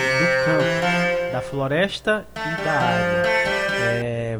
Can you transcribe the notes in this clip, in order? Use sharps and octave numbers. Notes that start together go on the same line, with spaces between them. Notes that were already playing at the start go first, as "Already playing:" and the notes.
Already playing: C3
E3
F3
A3
G3
F3
A3
G3
G3